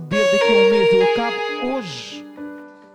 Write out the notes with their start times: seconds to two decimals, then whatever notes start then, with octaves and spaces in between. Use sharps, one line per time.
0.12 C#5
0.41 A#4
0.72 A#4
1.01 G#4